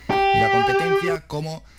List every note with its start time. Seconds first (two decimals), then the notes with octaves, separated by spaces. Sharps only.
0.11 G4